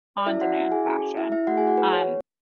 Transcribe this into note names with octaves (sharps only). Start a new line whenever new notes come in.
D5
C#4 E4 F#4 A4 E5
F#4 F#5
E4 E5
G#4 G#5
C#4 F#4 A4
E4 E5
E4 E5
A3 E4 F#4 G#4 F#5
G#4 G#5
F#4 F#5
B4
C#5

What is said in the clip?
on demand fashion. Um,